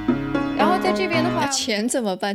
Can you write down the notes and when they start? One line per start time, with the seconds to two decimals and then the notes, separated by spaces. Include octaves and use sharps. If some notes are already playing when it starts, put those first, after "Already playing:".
Already playing: G#2
0.08 C#3
0.35 C#4
0.60 G#3
0.86 G#3
1.13 B2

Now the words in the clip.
然后在这边的话，那钱怎么办？